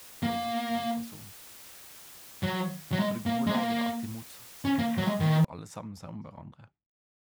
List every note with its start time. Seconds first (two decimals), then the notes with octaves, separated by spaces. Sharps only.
0.23 A#3
2.43 F#3
2.92 F#3
2.99 G#3
3.26 A#3
3.47 G#3
3.55 A#3
4.65 C#4
4.79 A#3
4.97 F#3
5.06 G#3
5.20 D#3